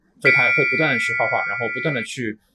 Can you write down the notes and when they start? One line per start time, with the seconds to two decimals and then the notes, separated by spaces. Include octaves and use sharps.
0.25 F6 B6 C#7 D7